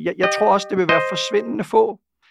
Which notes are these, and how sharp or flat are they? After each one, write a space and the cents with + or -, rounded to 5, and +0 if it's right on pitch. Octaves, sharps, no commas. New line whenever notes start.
G4 +0 D#5 -30
C5 +0 D#5 +0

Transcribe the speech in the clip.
Jeg, jeg tror også, det vil være forsvindende få.